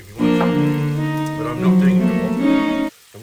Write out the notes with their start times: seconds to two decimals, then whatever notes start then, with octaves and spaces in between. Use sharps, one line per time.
0.19 F3 A#3 D4
0.53 D3
0.95 D#4
1.56 F3 F#3
1.97 A3 A#3
2.39 C#4 D#4